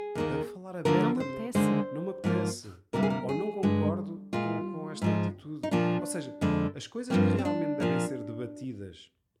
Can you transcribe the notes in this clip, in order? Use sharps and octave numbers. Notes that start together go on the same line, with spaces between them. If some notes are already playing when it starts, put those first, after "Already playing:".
Already playing: G#4
D#2 D#3 A#3
D#2 D3 F3 A#3 A#4
C5
D#2 D3 G#3 C5
G#2 F3 A#3
D2 C3 G3 A#3 A#4
G#4
A#4
G#4
G2 D3 G#3
A#2 G#3 F4
G#2 F3 G#3
D#4
A#2 F3 A#3 D4
F2 D3 G#3
G2 F3 A#3 C4
C4
D4
A#2 F3 A#3